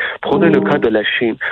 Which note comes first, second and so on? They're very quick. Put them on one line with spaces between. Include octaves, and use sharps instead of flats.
G#3 E4 G3 D#3 D#4